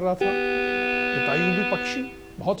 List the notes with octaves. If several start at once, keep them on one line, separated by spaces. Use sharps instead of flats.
B3 G4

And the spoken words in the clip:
रहा था। जटायु भी पक्षी बहुत